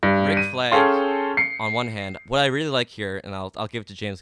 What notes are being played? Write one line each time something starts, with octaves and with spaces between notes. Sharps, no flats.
G2
D#7
C#4 G#4 A4 F5 G5 C6
C7 C#7